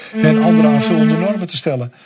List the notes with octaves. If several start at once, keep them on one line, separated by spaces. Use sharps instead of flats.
A3